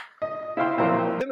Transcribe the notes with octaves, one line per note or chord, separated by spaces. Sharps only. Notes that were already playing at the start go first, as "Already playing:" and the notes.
D#5
E4 F4 C5 F5 G5 C6
A#2 F3 F#3 A#3 C4 E4